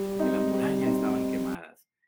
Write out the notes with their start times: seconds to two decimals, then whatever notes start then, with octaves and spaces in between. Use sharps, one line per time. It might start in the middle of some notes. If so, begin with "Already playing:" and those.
Already playing: G3
0.19 C4 D#4
0.52 G3
0.82 C4 D#4